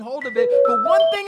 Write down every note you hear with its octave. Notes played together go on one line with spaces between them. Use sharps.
B6
B4
C#5
E6
E5
G7